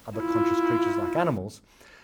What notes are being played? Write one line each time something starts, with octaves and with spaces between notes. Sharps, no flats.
E4 F4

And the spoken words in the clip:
other conscious creatures like animals,